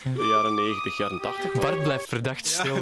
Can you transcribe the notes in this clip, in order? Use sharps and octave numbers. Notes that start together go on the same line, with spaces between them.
D6
D#6
G4
C#5